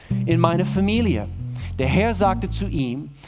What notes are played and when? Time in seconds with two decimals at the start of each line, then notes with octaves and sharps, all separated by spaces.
0.10 B2 G3
0.31 B2
0.43 G3
0.53 C#3 G#3
0.75 F1
0.96 F2
1.17 F1
1.39 B2
1.60 F1
1.82 E2
2.04 F1
2.21 B3
2.25 A1 A#3
2.47 A1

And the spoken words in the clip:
in meiner Familie. Der Herr sagte zu ihm,